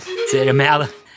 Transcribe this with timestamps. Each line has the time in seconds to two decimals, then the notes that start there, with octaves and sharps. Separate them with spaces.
0.06 F#4
0.16 A#4
0.27 G#4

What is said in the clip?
så er det mer